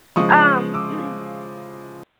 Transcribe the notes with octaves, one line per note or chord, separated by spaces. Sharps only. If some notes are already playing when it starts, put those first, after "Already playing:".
C#3 F3 G#3 C#6 D#6
D6 E6